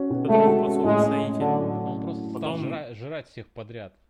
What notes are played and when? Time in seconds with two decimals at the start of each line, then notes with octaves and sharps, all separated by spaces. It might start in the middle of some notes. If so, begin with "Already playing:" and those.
Already playing: C#4 F#4
0.10 B2
0.29 G#3 A3
0.47 F#4
0.66 C#4
0.84 A2 G#3
1.02 C#4
1.21 A2
1.39 D3 F#3
1.58 A2
1.77 C#4